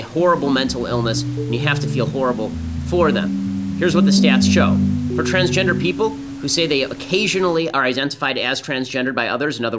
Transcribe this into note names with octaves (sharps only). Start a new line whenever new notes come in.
F#3
B3
C#2
B2
D4
A4
D3
A3
E3
B3
E2
C#3
G3
C#4
G2
E3
G3
B3
F#2
D3
B3
F#4
C#3
G3
C#4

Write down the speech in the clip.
horrible mental illness, and you have to feel horrible for them. Here's what the stats show. For transgender people who say they occasionally are identified as transgendered by others, in other